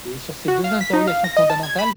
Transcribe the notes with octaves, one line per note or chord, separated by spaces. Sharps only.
F#4
F5
B6
D#4
F5
A#6
D#5
A5
G#6
B5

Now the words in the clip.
Et sur ces deux interrogations fondamentales, fondamentale.